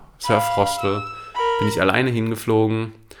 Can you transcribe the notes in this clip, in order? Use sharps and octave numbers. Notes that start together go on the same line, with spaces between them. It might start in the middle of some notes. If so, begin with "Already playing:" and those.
F5 B5
E6
A#4 B5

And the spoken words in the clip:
Surfhostel. Bin ich alleine hingeflogen,